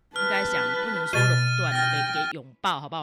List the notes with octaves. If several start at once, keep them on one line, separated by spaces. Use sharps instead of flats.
B4 A5 F6
B2 F6 A6 D#7
G5 F6 A6 A#6